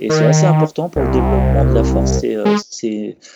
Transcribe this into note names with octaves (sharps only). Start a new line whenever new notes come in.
D#3
C2
G#3